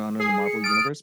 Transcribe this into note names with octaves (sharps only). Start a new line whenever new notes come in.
G#4 C7
C#7
D#6 F6 A6 D7